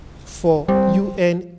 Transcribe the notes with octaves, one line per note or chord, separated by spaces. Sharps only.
G3 C4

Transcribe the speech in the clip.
for UN